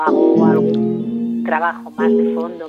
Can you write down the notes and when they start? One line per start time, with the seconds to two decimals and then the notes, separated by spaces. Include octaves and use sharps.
0.06 C4 C#4 E4 F#4 G#4 D5
0.35 C3 F3 A3 F4 G#4
1.00 A#3
1.98 A#3 G#4 B4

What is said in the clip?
hago algún trabajo más de fondo,